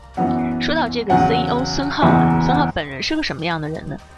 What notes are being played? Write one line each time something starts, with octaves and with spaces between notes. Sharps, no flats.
F#2 E3 B3 F#5
E2 C#3 F#3 F#5
F#1 E2 E3 B3 E5
F#5